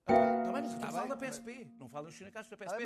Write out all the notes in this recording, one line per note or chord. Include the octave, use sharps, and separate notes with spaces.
A#3 B3 F#4 A#4 E5 F5 G5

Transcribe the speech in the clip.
Ah, também, mas eu estou a falar da PSP, não falo dos sindicatos da PSP.